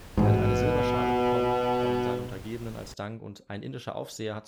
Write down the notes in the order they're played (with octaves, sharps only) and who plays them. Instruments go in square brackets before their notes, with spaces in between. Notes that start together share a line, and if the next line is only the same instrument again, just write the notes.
[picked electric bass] A1 G#2 [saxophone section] B2